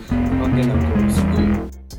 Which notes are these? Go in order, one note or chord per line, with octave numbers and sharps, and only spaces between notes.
F1 B3
F1 C4
C4
C3 B3
E2 A#3
F1 G#3
E2 G3
E1 G#3